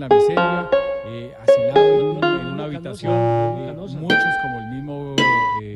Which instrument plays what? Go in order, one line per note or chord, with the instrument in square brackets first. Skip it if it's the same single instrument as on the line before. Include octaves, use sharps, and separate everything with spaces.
[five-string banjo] G#4
F3
C#5
C#5
G#4
F4
[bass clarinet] A#2
[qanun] G5
B5